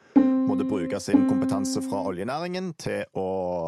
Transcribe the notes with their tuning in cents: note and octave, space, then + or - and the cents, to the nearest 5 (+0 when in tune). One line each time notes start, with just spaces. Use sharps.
C4 +0
C4 +10